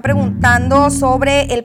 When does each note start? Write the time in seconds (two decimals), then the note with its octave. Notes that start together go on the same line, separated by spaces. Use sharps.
0.06 G2 A#2
0.39 F2 A2
0.74 D#1 C#4